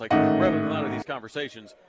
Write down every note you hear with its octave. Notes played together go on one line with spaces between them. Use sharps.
A1 G#2 D#3 A3 D#5 F#5